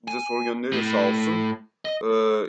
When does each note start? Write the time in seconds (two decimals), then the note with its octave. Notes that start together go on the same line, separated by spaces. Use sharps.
0.08 G#5
0.73 A2
1.85 D#5